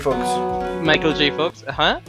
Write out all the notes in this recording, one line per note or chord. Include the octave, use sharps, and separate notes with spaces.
F#3 B3
F#3
C#4 B4
F#3
C#4 B4